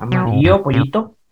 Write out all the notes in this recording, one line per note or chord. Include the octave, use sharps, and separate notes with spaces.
F#3
A#2
G#2
F#2
A#2